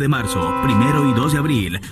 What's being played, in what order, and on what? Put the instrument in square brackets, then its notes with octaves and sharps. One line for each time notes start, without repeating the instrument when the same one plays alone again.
[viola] C4 B4